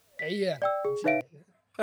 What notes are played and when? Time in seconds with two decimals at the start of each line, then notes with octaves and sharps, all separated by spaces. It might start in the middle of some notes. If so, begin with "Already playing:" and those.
0.19 B6
0.62 D5 G5 E6
0.85 G#4
1.04 D#4 B4 C#5 E5 F5 D7